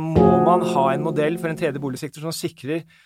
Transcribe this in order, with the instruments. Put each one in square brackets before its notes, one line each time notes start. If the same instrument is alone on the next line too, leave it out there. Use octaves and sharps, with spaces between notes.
[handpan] F3 A3 F#4 G#4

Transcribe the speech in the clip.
må man ha en modell for en tredje boligsektor som sikrer